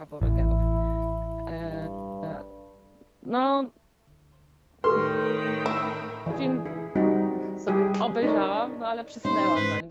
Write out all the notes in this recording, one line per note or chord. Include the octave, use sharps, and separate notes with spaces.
A1 E4
G2
A2 D#3 G4 A4 B4 G5 C6
E4
E3 G#4
E4 G#4
G3 C4 D#4 F#4
G3 E4 G4 G#4
D4 D#4 A#4 C#5
C#4 D#4 B4 C5
G#2 B4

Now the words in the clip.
aborygenów. No, film sobie obejrzałam, no ale przysnęłam na nim.